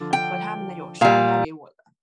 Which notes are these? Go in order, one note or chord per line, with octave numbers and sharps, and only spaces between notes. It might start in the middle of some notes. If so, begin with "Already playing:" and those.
Already playing: D3 F3
G5
A#2 G3 F5